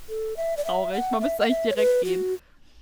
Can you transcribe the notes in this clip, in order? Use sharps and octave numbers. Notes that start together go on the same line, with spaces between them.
A4
E5
D5
E5
F#5
E5
F#5
E5
C#5
B4
F#4